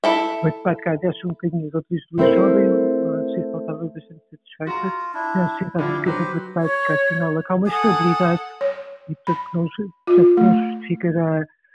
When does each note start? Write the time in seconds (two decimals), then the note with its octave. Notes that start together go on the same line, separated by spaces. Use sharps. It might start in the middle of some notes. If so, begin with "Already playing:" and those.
0.04 E4 A4 E5
2.18 A3 C4 E4 A4 A#4 C5
4.67 F4 F#4 A#5
5.14 D4 E4
5.79 D3 F3 E4 G4
6.06 F#3 G4 B4 C5
6.60 C#5
7.67 A4 F#5 G#5 D#6
8.61 C#5
9.27 B5
10.07 F4
10.37 A3